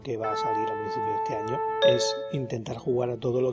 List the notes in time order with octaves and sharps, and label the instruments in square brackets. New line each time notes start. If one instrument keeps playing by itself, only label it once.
[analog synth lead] A4
[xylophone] C#5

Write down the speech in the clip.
que va a salir a principios de este año, es intentar jugar a todo lo